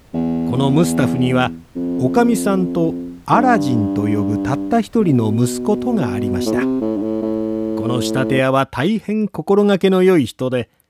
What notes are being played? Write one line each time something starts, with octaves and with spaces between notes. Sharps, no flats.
E2
F2
A2
G2
B2
A2
B2
C3
A2
G2
A2
A2